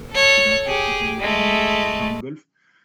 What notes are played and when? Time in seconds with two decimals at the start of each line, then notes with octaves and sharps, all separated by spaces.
0.11 A4 C#5
0.66 G4 G#4
1.20 G#3 A3